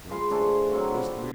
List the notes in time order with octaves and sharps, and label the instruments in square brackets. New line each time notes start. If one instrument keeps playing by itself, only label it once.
[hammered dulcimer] G#3 F4 B4 C6
A3 D4 G#4 C5
F#3 A#3 C4 F#4
D4 F4 G4 B4
D3